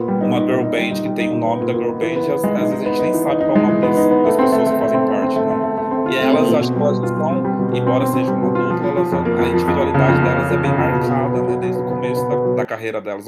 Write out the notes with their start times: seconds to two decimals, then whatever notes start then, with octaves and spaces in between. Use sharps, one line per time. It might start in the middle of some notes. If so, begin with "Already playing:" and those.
Already playing: A#2 B3
0.08 G3
0.21 D#4
0.35 D#4
0.49 A#2
0.63 D#4
0.77 G3
0.91 D#4
1.05 G3
1.19 D#4
1.32 A#2
1.46 B3
1.61 A#2
1.74 A#2
1.88 B3
2.02 E3
2.16 B3
2.29 B3
2.44 G#3
2.58 D#4
2.72 D#4
2.86 B3
2.99 D#4
3.14 E3
3.28 D#4
3.41 D#4
3.56 G#3
3.69 E3
3.83 B3
3.97 D#4
4.11 B3
4.25 A3
4.39 C4
4.52 A3
4.67 A3
4.81 A3
4.94 C4
5.08 A3
5.22 C4
5.36 A3
5.50 A3
5.63 A3
5.78 A3
5.91 C4
6.06 F4
6.19 A3
6.33 C4
6.47 B2
6.61 B2
6.76 G3
6.89 B2
7.03 F4
7.17 G3
7.30 C4
7.44 G3
7.59 B2
7.72 B2
7.87 C4
8.00 C4
8.14 C4
8.27 G3
8.42 B2
8.55 F4
8.70 F3
8.83 F3
8.97 F3
9.12 F2
9.25 A#3
9.39 F2
9.53 F3
9.68 F2
9.80 F2
9.94 C#3
10.09 F2
10.22 F2
10.37 F2
10.50 F3
10.64 C#3
10.78 F2
10.92 B2
11.07 B2
11.20 B3
11.34 F#3
11.48 B2
11.62 F#3
11.75 B3
11.90 B3
12.04 B2
12.17 B3
12.32 B2
12.45 F#3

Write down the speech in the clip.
uma girl band que tem o nome da girl band e às, às vezes a gente nem sabe qual é o nome das, das pessoas que fazem parte, né? E elas, Uhum. acho que elas já são, embora sejam uma dupla, elas, a individualidade delas é bem marcada, né? Desde o começo da, da carreira delas.